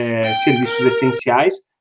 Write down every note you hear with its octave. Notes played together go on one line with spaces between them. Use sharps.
G5
A#4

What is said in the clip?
serviços essenciais,